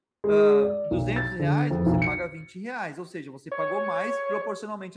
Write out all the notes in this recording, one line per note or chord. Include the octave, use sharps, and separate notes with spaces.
G#3
D5
B1
A6
D3
F2
B1
C#7
C#5